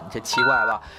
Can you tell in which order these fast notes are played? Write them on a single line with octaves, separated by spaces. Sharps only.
A#5 F6 F#6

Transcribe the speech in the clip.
你这奇怪吧？